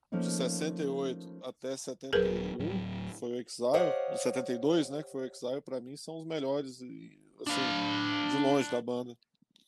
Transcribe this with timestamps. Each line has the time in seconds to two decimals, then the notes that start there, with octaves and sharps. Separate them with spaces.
0.12 F3 A3 A#3 C#4 D#4
2.13 D#1 G#2 F#3 G#4 A#4 B4
2.59 D1 A2 F#3
3.74 G4 C5 C#5 D#5 F5 F#5
7.47 D4 F5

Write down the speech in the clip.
de 68 até 71, que foi o Exile, o 72, né, que foi o Exile, para mim são os melhores, assim, de longe da banda.